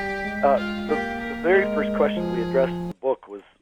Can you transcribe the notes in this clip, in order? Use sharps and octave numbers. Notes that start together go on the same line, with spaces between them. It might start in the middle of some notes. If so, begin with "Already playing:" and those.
Already playing: G3 G4
G#3
F4
A#3 G4
A#4
G#3 A#4
F3 G#4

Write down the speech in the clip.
uh, the the very first question we addressed in the book was